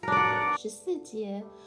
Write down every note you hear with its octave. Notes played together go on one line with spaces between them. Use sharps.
D4 A#4 D5 F#5